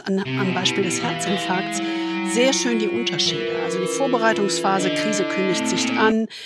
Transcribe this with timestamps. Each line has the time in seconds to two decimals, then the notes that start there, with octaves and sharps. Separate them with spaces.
0.25 C3 G4
0.44 B2
0.63 B2 E4
0.82 B2
1.00 E3 F5
1.26 G#3
1.38 E4
1.50 G#3
1.75 F#3 E4
2.13 G3
2.51 F4
2.89 F4
3.26 E3 A#4
3.64 C#4
4.02 F4
4.40 A4
4.77 D3 D#5
5.15 E4
5.52 A2 C4
5.77 A#2
5.90 A4